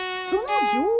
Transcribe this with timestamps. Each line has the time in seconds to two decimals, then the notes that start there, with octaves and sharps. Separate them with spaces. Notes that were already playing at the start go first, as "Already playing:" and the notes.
Already playing: F#4
0.49 G#4